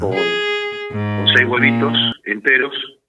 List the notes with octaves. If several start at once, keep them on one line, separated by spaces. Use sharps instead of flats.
G#4
G#2
A#2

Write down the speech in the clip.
con, con seis huevitos enteros